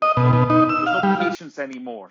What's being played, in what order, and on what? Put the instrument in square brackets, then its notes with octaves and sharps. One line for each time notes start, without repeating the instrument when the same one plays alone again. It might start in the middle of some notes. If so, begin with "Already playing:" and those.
[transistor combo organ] D#5
B2
B2
D#4
E6
F5
G3
F4